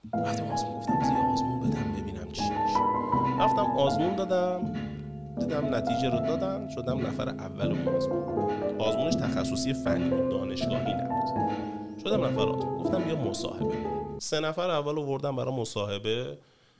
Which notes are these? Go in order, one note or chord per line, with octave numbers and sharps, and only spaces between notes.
A2 E3 G#3 F5
G#5
D2 C3 E3 A5
G#5
A5
D2 D3 G#3
G#2 G#3 G#5
A5
B5
C6
C2 B2 G#3 B5
A5
G#5
G#2 E3 A3 F5
D2 D3 G#3
E2 C3 E3 G#3 D5
E5
F5
F2 D3 A3 E5
F2 D3 G#3
F2 D3 F3 G#3 D5
C5
F4
F4
G#2 G#3 G#4
D5
E5
D2 C3 F3
F2 C3 F3 D5
C5
C2 B2 A3 E5
F5
A5
G#2 E3 A3 G#5
C2 C3 E3 G#3 C5
A4
G#4
G#2 F3 A3 E4
F4
D2 D3 G#3 A4
G#4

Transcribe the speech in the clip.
رفتم آزمون گفتم بذار یه آزمون بدم ببینم چی میشه. رفتم آزمون دادم دیدم نتیجه رو دادن شدم نفر اول اون آزمون. آزمونش تخصصی فنی بود دانشگاهی نبود. شدم نفر آزمون گفتم بیا مصاحبه بده. سه نفر اول آوردم برای مصاحبه.